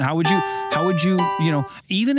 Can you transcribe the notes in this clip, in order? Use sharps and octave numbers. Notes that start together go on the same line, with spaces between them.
G4 A5
D5
G4 B5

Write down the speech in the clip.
How would you? How would you? You know, even